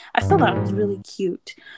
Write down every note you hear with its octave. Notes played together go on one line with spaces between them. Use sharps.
G2
E3
A#2
G3
G#2